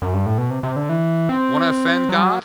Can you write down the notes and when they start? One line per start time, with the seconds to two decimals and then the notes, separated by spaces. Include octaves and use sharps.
0.02 F#2
0.13 G2
0.26 A2
0.38 B2
0.50 C3
0.63 C3
0.76 D3
0.89 E3
1.29 C4
2.09 F#3
2.15 G3
2.23 F#3